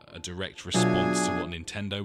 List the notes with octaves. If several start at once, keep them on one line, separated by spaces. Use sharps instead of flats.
B2 F#3 D4 F4 G#4 E5 G#5